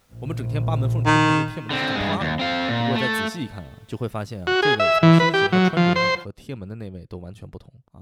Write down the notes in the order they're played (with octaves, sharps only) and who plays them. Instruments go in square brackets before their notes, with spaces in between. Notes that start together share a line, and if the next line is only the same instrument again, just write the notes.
[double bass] A#1
[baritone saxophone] D#3
[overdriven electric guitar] D3 C4
G2 G#3
D#2
C4 F5
A#2
A3
[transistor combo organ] F#4
G#4
E5
E3
B4
G4
F#3
F3
C5